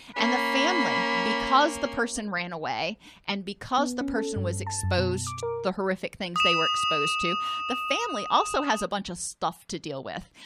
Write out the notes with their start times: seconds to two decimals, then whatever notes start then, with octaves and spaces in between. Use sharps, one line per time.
0.16 A#3 C#4 B5
3.78 B3
4.01 C#4
4.18 A4
4.36 G2
4.67 A5
4.83 F#2
4.98 B2
5.27 D6
5.43 A#4
6.36 D#6 E7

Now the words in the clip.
And the family, because the person ran away and because the person was exposed the horrific things they were exposed to. The family also has a bunch of stuff to deal with.